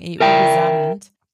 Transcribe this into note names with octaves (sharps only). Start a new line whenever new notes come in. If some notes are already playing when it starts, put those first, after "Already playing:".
A#4 E5 G5